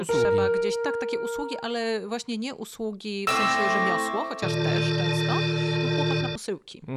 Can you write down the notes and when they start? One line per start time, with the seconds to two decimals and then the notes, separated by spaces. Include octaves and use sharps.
0.09 A#4
3.27 A3 C4 E4 C#6 D6 E6 A#6
4.42 A#2 D#3 F4 A4 D5 A5